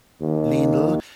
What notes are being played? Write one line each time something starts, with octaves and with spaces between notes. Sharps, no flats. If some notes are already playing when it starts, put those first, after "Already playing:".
D#2